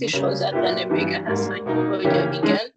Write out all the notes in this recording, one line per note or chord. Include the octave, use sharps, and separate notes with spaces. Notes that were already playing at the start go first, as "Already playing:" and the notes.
C#3 G3 A#3
A#2 A#3 E4 G4 B4
G2 E3 G3 B3
G#2 G3 A#3
B2 A#3 D#4
C#3 E3 A#3 C#4 G4
E3 G#3 C#4 G#4